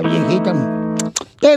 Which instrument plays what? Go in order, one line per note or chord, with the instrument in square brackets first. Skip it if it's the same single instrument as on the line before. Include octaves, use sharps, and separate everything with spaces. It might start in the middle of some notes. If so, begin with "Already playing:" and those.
[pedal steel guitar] E3 A3 D#4 E4